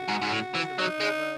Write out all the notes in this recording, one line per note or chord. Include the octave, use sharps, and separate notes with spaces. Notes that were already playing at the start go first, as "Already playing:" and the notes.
Already playing: F#4
G#2
G#2
A2
E3
F#3 D#4
G#3